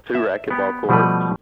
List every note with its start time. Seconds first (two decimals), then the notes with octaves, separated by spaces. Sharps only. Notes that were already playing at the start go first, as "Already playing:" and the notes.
0.15 E5
0.50 B3 G4
0.89 B2 F3 G3 A3 B4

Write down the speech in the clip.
two racquetball courts